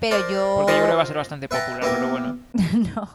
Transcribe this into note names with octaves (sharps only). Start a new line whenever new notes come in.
A#4 C5 D5 A5
F4 A#4 C5 D#5 A5 D6
B4 E5 F#5 G5 A5 A#5
A#3 B3 E4 G4 A#4